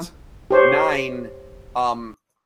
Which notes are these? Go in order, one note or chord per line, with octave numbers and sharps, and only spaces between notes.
G4 C5 C#5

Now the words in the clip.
it's nine um,